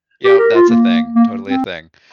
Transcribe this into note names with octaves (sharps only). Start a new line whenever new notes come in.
G4
A#4
F4
A#3
A#3
C4